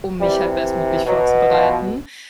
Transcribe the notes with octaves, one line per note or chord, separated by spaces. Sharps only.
C3 E3 G3
B2 F#3
F3